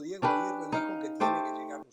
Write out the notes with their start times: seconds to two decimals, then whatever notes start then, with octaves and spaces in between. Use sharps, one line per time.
0.22 C#4 D4 G4 B4
0.72 D#4 F5
1.20 A3 G4 C5 G5